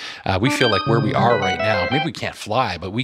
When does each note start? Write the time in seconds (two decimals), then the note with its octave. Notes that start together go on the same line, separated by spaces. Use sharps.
0.47 D4
0.61 G6
0.72 D#6
0.86 C#3
1.03 C3
1.18 G3
1.30 B4
1.42 F#5
1.60 E5
1.74 C5
1.92 G5